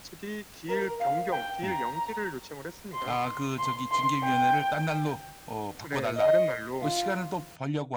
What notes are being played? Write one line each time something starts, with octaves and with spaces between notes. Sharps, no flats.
A#4
F5
G5
A#5
C6
C6
C6
G5
D#5
F4